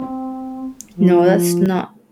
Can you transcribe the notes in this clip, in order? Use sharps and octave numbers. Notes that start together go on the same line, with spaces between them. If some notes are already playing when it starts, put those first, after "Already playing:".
Already playing: C4
F3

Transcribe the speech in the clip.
No, that's not.